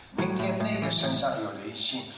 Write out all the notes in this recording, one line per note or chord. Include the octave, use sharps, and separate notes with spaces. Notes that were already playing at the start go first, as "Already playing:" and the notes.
A2 F#3
A2
A2
E3
A2